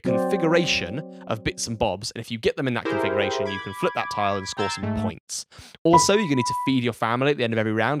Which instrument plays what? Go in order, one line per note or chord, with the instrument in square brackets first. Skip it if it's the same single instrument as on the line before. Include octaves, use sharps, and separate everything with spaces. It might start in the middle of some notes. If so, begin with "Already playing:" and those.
[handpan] F#3 C4 F#4 C5 D5
[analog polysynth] E4 G4 G#4 A#4 C5
B5 D6 G#6
G5 A#5 C6 E6 G#6 A6
G#2 A3
[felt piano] B5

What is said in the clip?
configuration of bits and bobs. And if you get them in that configuration, you can flip that tile and score some points. Also, you're going to need to feed your family at the end of every round